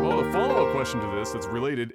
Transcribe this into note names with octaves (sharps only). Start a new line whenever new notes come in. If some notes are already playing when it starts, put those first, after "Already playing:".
Already playing: D#2 D#3 A#3 G4
A#4
G4
C5
A#4